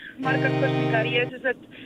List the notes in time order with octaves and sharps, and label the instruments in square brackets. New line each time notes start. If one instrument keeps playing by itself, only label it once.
[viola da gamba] C3 D#3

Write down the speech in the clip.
margar kostningar. Ég er, sagt,